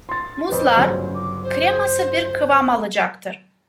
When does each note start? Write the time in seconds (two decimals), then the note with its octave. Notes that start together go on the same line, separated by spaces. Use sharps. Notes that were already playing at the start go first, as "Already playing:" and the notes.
0.09 C6 A6
0.49 F2 B4 C5
0.77 G1 C#3 F#3
1.14 D6
1.43 C5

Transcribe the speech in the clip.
Muzlar kreması bir kıvam alacaktır.